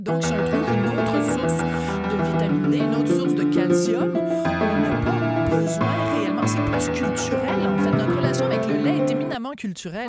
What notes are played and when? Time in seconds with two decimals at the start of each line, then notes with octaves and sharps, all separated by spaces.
0.08 E3
0.23 E2
0.38 E2
0.53 A3
0.67 A#2
0.83 A#2
0.98 A3
1.13 D4
1.28 E2
1.43 E3
1.59 E2
1.74 E2
1.88 G3
2.04 G3
2.19 E3
2.34 E3
2.49 D3
2.64 D3
2.80 A3
2.95 D3
3.09 F3
3.25 D3
3.39 D3
3.55 F3
3.70 F3
3.85 F3
4.00 F3
4.15 E4
4.30 E4
4.45 F2
4.61 A3
4.75 D3
4.91 A#2
5.06 A#2
5.21 E4
5.36 E4
5.51 E3
5.67 E4
5.81 A2
5.96 E4
6.11 D4
6.27 D4
6.42 A2
6.57 D4
6.73 E2
6.87 E2
7.03 E2
7.18 E2
7.32 C4
7.48 G3
7.62 G3
7.78 G2
7.93 C3
8.07 F3
8.23 C3
8.38 C4
8.53 A3
8.69 D3
8.84 D3
8.99 C4